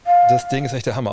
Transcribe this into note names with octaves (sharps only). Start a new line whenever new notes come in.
F5